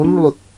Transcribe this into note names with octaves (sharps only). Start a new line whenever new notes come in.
D4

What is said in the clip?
uno lo